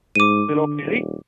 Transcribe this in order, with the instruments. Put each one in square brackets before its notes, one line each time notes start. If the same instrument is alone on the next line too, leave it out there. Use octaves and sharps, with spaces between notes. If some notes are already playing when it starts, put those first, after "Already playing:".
[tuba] G#2 [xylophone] D6 D#7
[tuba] D3
D#1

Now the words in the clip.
Entonces lo pedí.